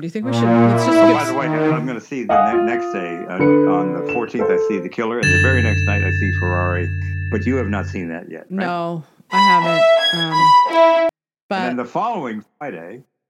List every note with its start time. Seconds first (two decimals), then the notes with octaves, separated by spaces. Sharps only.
0.22 A#2
0.68 E4
1.38 D#3
2.29 D#5 F5 F#5 G#5 D#6
2.52 F4
3.39 D3 B4 C#7
4.09 E7
4.39 A4 C5
5.23 F#2 D3 G#6 A6 E7
9.32 B5
9.63 E5
10.00 G#6
10.32 B5
10.68 E4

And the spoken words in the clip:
Do you think we should let's just Oh, by the way, I'm going to see the ne- next day uh, on the 14th. I see The Killer, and the very next night I see Ferrari. But you have not seen that yet. Right? No, I haven't. Um but and then the following Friday,